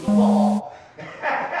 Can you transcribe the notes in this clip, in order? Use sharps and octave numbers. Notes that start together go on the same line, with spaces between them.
G#3